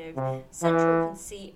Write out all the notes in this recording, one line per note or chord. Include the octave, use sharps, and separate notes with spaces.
C3
E3